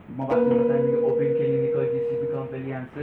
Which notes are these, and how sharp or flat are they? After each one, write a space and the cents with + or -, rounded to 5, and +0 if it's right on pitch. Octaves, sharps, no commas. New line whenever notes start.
A#3 +25 B4 +0